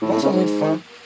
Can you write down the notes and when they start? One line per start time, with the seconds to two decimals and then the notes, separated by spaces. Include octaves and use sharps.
0.02 A2
0.12 A2
0.22 C#3
0.33 G#2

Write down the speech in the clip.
Não sou muito fã